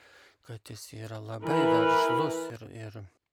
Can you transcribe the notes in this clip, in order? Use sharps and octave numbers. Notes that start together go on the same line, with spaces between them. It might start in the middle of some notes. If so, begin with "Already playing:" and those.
E3 A#4 B4 B5